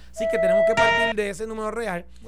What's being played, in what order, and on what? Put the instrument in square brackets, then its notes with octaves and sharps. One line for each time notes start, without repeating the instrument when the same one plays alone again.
[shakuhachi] E5
[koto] A#4